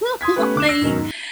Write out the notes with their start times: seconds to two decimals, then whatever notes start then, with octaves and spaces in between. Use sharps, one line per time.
0.21 C6 D#6 G#6 B6
0.36 A3 B3 C#4 G4 B4
0.56 D3 D6 F#6 E7
0.69 E6 A#6 C7
0.81 G#2 B2 D#3 F#3 C#4
0.97 G#2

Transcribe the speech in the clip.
like